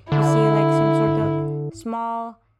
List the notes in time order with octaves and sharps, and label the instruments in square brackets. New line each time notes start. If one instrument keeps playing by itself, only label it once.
[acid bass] D3 [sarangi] E4